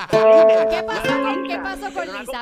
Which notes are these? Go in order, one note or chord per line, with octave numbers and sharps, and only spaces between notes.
A3
C#4 C5